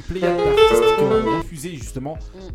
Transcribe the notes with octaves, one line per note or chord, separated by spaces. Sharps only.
F3
G#4
A4
A#2
A4
G3
A3
E4